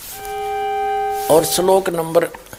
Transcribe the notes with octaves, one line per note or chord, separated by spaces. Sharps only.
G#4 G5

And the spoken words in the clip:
और श्लोक नंबर